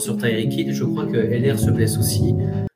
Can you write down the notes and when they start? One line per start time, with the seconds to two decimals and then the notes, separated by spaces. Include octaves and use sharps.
0.05 G#3
0.25 F3
0.45 C#3
0.65 G#3
0.84 E3
1.03 G3
1.23 A2
1.42 A2
1.62 G#1
1.81 D3
2.01 G2
2.21 G#1
2.40 G3